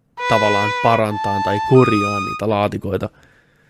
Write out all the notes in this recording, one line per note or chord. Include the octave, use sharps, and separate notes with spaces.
B4
A5
D#6